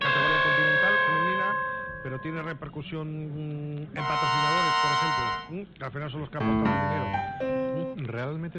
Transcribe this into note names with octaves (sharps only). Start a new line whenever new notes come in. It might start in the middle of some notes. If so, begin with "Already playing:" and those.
C5 C#5
A#4 E5 F#5 A#5 C6
A2
G2
G5
C4